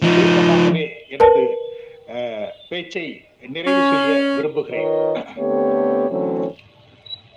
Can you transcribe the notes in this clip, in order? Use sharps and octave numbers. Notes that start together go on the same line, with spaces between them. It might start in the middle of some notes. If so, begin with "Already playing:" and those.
F3 D#4
A#4 B4 A5
C#4
D#3 F4 A#4 B4 C#5 D#5
D3 A3 B3 C4 G4 C#5
D3 E3 F#3 A3 C4 C#4